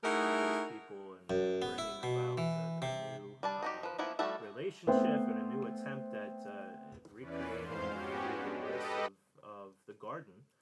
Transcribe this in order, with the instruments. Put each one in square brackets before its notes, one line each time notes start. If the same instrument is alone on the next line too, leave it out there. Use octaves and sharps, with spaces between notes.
[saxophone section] A3 D#4 E4 F#4 G#4 A#4
[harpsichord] F#2
B3
E4
B2
E3
C3
[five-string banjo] G3 D4 A5
D#4 F#4 G4
F3 B4
F3 A#3 B3 E4
G3 A3 F#4 A4 E5
[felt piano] A3 B3 C4 C5 E5
[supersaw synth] E2 E3 C#4 B4 D5
F2 G#2 C5 F5 C6 G6
B3 C#4 F#4 G4
G#3 D4
G4 A4 B4 D#5